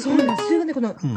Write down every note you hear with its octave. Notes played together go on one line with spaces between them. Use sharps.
C#5
A#5
G#4